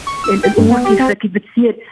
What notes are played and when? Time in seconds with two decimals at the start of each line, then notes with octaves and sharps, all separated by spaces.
0.07 C#6
0.24 E6
0.43 G5
0.58 G2
0.71 B3
0.85 G4
0.99 C4